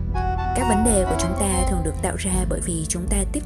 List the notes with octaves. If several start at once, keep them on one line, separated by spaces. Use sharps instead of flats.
F#4 G#5
F#4 A5
F#4 A#5
C#4
E4 B5
C6
C4
C#6
C4 C6
C4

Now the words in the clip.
Các vấn đề của chúng ta thường được tạo ra bởi vì chúng ta tiếp